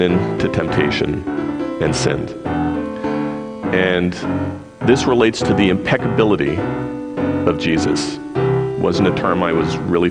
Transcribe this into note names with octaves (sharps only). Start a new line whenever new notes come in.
A1 A2 E3 E4 G4
C4 E4
E4
A1 A2 E3 D4 F#4
D2 D3 F#4
E4
D4
C4 E4
C2 B2
E1 E2 D3 B3 D4
A3 C4
D2 D3 A3 C4
A1 G2 E3
F#1 F#2 D3
E1 E2 D3
E1 E2 C3 E3 B3
C2 C3 E3
E4
C2 B2 B3 D4
F#1 F#2 D3 B3 D4
D2 D3 D4 F#4
C2 C3 E3 E4 G4
D2 C3 E3 C4 E4
B3 D4
C2 C3 E3 B3